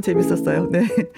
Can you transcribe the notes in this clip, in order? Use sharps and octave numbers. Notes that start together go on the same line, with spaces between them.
A4
C#3 E3 A3 C#4 G#4
A#4
B4